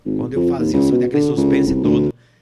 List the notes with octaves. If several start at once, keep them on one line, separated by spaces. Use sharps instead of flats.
G#1
F2
D#2
C#2
B2
D3
C#2
C2
D2